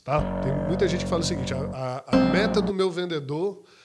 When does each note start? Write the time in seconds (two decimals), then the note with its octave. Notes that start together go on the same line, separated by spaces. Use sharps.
0.18 F#1 C#3
2.13 A#1 F#3 G#3 C4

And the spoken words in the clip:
Tá? Tem muita gente que fala o seguinte: a, a- a meta do meu vendedor